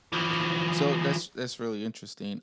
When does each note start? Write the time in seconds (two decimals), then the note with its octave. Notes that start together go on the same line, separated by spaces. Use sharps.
0.13 E3 F3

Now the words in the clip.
So that's that's really interesting.